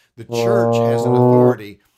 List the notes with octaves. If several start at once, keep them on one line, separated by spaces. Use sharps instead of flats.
A#2
B2